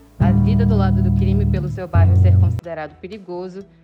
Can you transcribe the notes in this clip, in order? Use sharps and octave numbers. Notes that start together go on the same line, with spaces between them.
D2 A2 G3
F#2 A#2